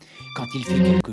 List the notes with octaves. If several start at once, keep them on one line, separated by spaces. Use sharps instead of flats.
D6
F2 F#3 C5 A#5